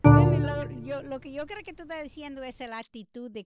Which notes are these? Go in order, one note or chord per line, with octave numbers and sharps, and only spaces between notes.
D2 A#2 D3 D4